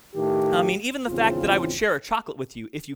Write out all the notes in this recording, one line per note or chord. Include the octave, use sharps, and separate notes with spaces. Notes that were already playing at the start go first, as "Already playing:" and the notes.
A2 D#3 A3 G4
G#1 E2 C#3 C4 F4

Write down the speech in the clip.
I mean, even the fact that I would share a chocolate with you if you